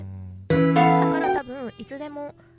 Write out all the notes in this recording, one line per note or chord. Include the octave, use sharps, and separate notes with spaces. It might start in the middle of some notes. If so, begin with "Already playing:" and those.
E3 C#4 B4
B3 A4 F5
F#4 G5